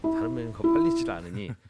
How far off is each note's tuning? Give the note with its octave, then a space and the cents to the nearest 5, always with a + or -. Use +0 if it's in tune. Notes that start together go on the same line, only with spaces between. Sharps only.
E4 -25
E4 +15